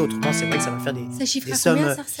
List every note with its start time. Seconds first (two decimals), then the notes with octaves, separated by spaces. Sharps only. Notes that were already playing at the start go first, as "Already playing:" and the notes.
Already playing: A2
0.23 E3 A3
0.52 B2 G3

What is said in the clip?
Autrement, c'est vrai que ça va faire des, ça des sommes.